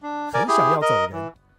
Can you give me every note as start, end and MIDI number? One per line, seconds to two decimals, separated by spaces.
0.02 0.29 62
0.34 0.43 70
0.34 0.43 74
0.34 0.43 80
0.48 0.74 64
0.48 0.74 67
0.48 0.74 68
0.82 1.05 70
0.82 1.05 75
1.12 1.28 52